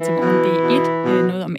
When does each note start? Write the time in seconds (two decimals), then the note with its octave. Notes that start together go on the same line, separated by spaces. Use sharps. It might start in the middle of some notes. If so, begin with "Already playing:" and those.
Already playing: E3
0.20 B2
0.62 B2
1.03 B2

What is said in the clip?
til morgen, det er et, øh, noget om